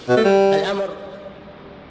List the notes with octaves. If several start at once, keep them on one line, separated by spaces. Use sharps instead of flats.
B2
A3
G3